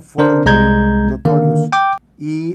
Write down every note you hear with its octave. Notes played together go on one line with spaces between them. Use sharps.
D3 D4 A#4 C5
C2 G#3 A#5 G6 G#6
D3 D#3 A#3
G5 D6